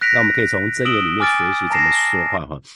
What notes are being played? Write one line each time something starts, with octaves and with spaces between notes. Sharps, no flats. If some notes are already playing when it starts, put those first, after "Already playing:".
F#6 A#6 B6 D7 F7
D#6 E6 D7 E7 F#7 G7
G#5 D6 F6 A6 D7
A5 A#5 A#6 C7 E7